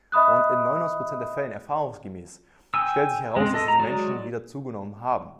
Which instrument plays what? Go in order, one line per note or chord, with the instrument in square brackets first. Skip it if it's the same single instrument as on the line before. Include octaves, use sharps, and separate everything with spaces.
[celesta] D#5 E5 B5 D#6 F#6
[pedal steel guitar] G5 G#5 E6
G#3 C4
A4 D#5
A#5
F#3 G#3 F#4 D5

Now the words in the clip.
Und in 99% der Fällen, erfahrungsgemäß, stellt sich heraus, dass diese Menschen wieder zugenommen haben.